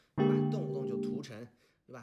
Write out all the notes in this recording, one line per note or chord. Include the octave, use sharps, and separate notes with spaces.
D3 G#3 A#3 G4